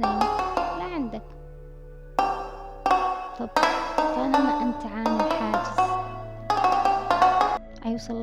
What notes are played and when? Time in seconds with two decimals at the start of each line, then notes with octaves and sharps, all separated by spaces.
0.03 G4
0.21 G#4
0.39 F#4
0.57 F4
2.19 G4
2.86 G4
2.91 F#4
3.56 D#4
3.63 E4
3.98 D#4
4.34 D4
5.06 D#4
5.19 D#4
5.31 E4
5.54 F4
5.78 F#4
6.50 G#4
6.57 G4
6.64 F#4
6.72 G4
6.85 G4
7.10 F4
7.22 F#4
7.41 G#4